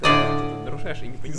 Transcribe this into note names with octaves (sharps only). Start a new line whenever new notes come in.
A2 D3 D5 D#5